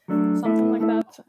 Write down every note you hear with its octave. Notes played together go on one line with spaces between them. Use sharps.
F#3 A3 D4
A3 E4 A4 E5
A3 E4 A4 E5